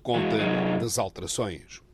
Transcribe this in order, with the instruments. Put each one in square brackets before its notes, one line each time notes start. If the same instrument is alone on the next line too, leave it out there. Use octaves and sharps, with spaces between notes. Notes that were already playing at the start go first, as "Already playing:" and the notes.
[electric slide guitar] E3 G#3 F#4
C3 F#3 D#4 F4 G#4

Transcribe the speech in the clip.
conta das alterações.